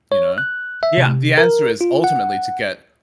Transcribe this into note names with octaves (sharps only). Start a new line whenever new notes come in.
C#5
F#6
E5
C3
A#4
F4
F#5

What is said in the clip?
You know? Yeah. And the answer is ultimately to get